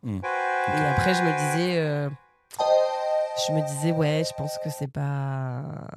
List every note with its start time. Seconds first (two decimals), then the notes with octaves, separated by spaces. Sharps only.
0.23 F#4 B4 C5 G5 G#5
2.59 C5 D#5 G5 A5